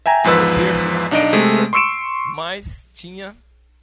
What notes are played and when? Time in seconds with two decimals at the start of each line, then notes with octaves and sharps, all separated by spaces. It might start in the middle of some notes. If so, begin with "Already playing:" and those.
0.06 E5 G5 G#5 A#5
0.24 E2 G#2 F3 B4 E6
1.11 B1 D4 D#4 D#5 D7
1.33 C3 G#3 A3
1.73 C6 C#6 E6 C#7 D7 E7